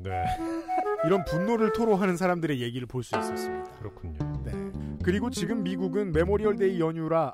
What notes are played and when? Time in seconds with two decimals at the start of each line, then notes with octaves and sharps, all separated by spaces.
0.10 F#5
0.38 E4
0.68 F#5
0.84 G#4
0.98 E5
1.13 F5
1.26 C5
1.57 A4
3.13 F3 A3 F#4
4.20 D3
4.34 C2
4.53 G3
4.74 D2
5.00 F2
5.18 C4
5.37 G#3
5.50 C4
6.14 D#2
6.44 A#3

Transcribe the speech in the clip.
네. 이런 분노를 토로하는 사람들의 얘기를 볼수 있었습니다. 그렇군요. 네. 그리고 지금 미국은 Memorial Day 연휴라